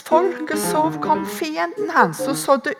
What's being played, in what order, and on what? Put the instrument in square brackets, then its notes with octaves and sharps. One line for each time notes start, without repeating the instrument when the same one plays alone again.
[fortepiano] B3 [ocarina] F4
[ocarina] F4
D#4
[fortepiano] G#3 [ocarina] D#4
[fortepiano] F3
[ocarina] G#4
[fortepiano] D3
D#3
D3
G3
G3
G#3
[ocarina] G#4
B4
[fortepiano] D3 [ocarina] C5
[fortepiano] D#3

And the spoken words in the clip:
folket sov, kom fienden hans og sådde